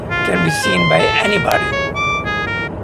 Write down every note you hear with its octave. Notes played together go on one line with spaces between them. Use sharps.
F4
F4
G#5
C5
C6
A4
A#4
G#4
C#5
D6
G#4
A#4